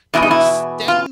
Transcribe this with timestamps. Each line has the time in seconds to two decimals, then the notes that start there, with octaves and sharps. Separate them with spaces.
0.14 E2 B2 E4
0.22 D#4
0.31 E4
0.88 F4